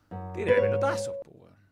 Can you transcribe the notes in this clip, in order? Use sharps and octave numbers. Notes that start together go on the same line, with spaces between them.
F#2
B4
G#2 C#5